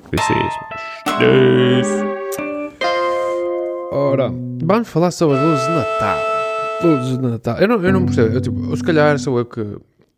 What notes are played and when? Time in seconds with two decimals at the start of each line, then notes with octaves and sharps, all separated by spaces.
0.17 D#5 E5 A5 A#5 C6
0.71 E5
1.06 G#3 B3 D4 F#4 E5 C6
1.54 G4 C#5
2.39 D4
2.81 F4 C5 D#5 C6
4.08 B2
5.29 A4 E5
7.87 G2 C#3 B3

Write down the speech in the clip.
é que disse isso, mas disse. Ora, vamos falar sobre as luzes de Natal. Luzes de Natal. Eu não, eu não percebo. Eu, tipo, se calhar sou eu que